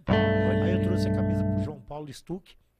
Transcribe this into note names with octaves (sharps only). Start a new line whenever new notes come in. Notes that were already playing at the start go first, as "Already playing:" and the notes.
B1 G2 A3